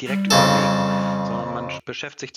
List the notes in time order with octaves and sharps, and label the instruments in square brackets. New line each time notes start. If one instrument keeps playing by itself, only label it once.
[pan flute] G3
[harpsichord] F2 C#3 A4